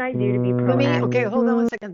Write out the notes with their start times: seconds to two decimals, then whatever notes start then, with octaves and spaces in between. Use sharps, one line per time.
0.15 B2
1.36 A#3